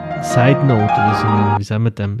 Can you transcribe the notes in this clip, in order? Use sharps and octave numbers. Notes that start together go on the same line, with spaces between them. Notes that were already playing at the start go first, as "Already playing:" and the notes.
Already playing: F2 D#3 A#3 D#5 F5
F5
A#2 F3 A#3 D#5
F5
G5
G#5
F6
G#2 G3 A#3 D#6
A#5
G#5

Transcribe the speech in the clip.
Side Note oder so ein, wie sagen wir dem?